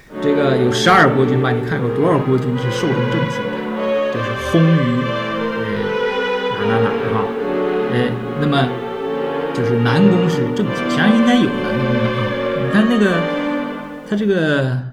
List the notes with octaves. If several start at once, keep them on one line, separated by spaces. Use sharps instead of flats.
D3 F#3 A3 D#4
G4 A4
F#3 A#3 D4
D#3 G3 C4 G#4 A#4
F3 A3 C4 B4 C#5
D3 F#3 A3
C#5 D#5
G3 C4 C5 D5
E3 A3 C4 C5 D5
A#4 C5
G3 C4 A4 B4
D3 F3 A#3 C#4 G#4 A#4
G4 A4
D3 F#3 A3 C4 F#4 G#4
F3 A#3 C#4 F#4 G#4
G4 A4
D3 F3 A#3 C#4
G#4 A#4
F#3 B3 D4
E3 G3 B3 C5 D5
C5 D5
D3 F#3 A3 D4 C5 D5
F#3 A#3 C#4
C#5 D#5
D#3 G#3 B3 D4 C5 D5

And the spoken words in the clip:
这个有十二国君吧？你看有多少国君是寿终正寝的，就是薨于呃哪哪哪儿哈？呃，那么。就是南宫是正寝，实际上应该有南宫的啊。你看那个，他这个